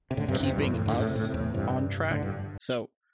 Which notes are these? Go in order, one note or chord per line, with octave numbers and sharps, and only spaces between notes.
C3
A2 D3
G2 C3
G2 C3
E2
G2
E2
G2
E2 A2
A2 D3
A2
C3
A2
C3
E2 A2
G2 C3
A2 D3
G2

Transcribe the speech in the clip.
keeping us on track. So